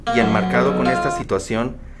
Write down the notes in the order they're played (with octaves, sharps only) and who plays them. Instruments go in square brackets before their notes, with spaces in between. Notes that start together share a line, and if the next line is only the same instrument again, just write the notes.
[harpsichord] A#3
F#2
B1
F4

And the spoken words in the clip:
y enmarcado con esta situación,